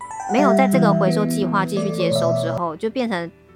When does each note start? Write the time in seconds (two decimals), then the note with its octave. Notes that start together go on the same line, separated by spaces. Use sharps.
0.01 B5
0.11 A5
0.20 G5
0.29 F#5
0.38 G3 E5
0.73 E3
1.07 B3
1.42 E3
1.76 A3 D5
2.00 C#5
2.11 B2 E5
2.22 D5